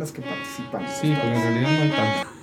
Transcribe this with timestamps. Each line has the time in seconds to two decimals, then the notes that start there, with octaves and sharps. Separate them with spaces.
0.21 C#4
0.79 C#4
1.07 C#4
1.35 E4
1.63 D#4
1.91 C#4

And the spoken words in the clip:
las que participan. Sí, porque en realidad no hay tanto.